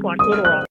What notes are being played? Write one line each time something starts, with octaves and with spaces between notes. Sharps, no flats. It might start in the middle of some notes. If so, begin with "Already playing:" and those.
Already playing: D#3 G3 C4 G#4
D#6
F6
F#6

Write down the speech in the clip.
like Little Rock